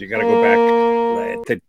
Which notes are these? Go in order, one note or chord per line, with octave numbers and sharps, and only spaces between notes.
A#3